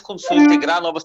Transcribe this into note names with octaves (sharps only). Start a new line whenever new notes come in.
C5
F5
D4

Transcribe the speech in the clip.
condições de integrar novas